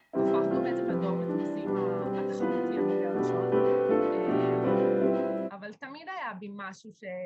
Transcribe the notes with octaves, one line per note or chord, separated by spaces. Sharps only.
C3 E3 G3 C4 E4
A3 C4 F4
F3 C4 G4 B4
E3 G3 D4
B2 G3 D4 G4 B4
G3 C4 G4 B4
E3 B3 F4 B4
G3 D4 G4 B4
B2 A3 D4 G4 B4
A3 C4 G4 B4
A3 D4 F4 A4
B2 A3 D4 G4
G3 C4 F4 B4
G3 C4 E4